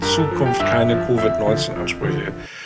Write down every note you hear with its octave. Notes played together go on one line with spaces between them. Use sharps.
G2 A#4
A4
F3
G4
G2 E5
F3
F2 E5
D3 F3
F2
D3 F3